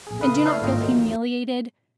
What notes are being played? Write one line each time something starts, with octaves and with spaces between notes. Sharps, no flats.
A#1 G#4
C#3 A3 B4 F5 D#6
D4 E4 A4 C#5 F5
G#1 A#2 D#4 F4 D#5 G5
F#3 A3 A#3 D#4
E2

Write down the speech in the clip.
and do not feel humiliated,